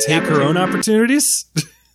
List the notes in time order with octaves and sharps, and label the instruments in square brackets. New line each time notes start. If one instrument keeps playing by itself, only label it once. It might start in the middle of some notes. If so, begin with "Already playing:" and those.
Already playing: [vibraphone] A4 C#5
[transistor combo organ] F#3 A3 C4
[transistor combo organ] D#3 [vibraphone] E4
[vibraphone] C#4
[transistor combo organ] F#3 A3 C4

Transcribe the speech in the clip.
take her own opportunities.